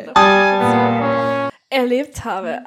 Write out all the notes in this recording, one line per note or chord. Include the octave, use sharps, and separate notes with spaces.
G3 G#5 A5 D#6
A#2 B3
C#4